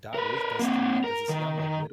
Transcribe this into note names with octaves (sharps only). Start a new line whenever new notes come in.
A#4 B4
A#3 C4
A#4
D#3
D#3